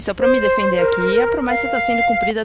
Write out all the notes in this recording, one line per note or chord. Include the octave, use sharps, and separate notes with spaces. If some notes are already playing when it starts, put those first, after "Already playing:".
C5
A#4
F5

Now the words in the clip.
só para me defender aqui, a promessa está sendo cumprida,